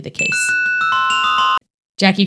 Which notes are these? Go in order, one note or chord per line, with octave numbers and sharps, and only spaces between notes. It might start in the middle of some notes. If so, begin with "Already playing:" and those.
E7
F#6
F#6
F#6
E6
C6
F7
D#6
C6